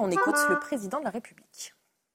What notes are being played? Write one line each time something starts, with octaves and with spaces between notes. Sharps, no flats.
G4
B4
G#3
D4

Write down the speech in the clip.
On écoute le président de la République.